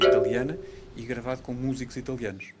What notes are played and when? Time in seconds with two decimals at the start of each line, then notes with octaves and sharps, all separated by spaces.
0.01 F#4 G4 C5 D5 E5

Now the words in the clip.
italiana e gravado com músicos italianos.